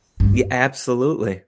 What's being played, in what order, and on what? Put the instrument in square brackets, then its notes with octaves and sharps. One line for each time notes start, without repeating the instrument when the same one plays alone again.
[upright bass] G2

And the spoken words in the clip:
Yeah, absolutely.